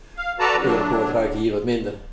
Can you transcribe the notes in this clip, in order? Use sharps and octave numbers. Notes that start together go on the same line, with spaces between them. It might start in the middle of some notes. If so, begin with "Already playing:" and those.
F5
F#4 A4 B4 D5 A5 A#5
F#3 D4